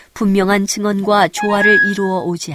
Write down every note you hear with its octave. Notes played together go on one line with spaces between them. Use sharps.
G#5
A#5
G#6